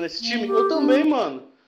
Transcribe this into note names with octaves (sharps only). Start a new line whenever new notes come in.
A#3
G4
D4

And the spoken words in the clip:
nesse time, eu também, mano.